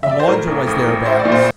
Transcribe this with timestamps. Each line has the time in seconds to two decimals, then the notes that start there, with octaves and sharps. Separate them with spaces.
0.03 E5
0.11 D5
0.19 C5
0.28 A2 A#4
0.47 A1
0.67 A1
0.86 A1
1.06 E4 C5
1.19 D5
1.25 A#2
1.32 C5